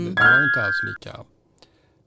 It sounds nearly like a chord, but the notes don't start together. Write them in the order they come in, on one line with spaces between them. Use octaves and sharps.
G#6 F6 G6